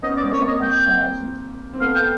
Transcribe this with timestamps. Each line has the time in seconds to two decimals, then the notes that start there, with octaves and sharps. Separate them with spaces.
0.03 B3 C#4 D#5
0.17 D5
0.32 A#3 C4 C#5
0.48 D#5
0.62 G5
1.74 C4
1.81 A3 B3 F5
1.95 G5